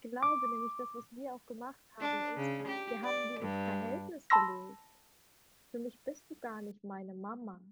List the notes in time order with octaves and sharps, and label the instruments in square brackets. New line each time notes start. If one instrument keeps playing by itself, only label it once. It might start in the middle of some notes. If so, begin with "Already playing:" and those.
[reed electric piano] D6
[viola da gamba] D4
C#3
G4
D5
G2
[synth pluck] A5 B5 C6 E6 A#6